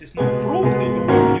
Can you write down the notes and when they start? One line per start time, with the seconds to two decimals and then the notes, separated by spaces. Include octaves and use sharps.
0.17 B2 G#3 B3
0.63 B2 G#3 B3
1.08 G#2 D#3 A#3 C#4 F#4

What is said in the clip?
есть новый фрукт, и другой его не